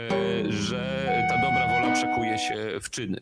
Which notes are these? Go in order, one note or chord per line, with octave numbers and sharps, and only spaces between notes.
E2 G3 C#5
F#5
B3 D#4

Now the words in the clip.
że ta dobra wola przekuje się w czyny.